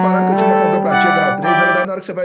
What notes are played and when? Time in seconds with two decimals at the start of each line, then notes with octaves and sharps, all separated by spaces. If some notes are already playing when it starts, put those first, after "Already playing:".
Already playing: F#3
0.32 G3 A3 E4 A4
0.88 E4 G4 D5 F#5
1.42 F#3 E4 G4 D5 G5
1.62 G3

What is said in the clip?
falaram que eu tinha uma condroplatia grau 3, na verdade, na hora que você vai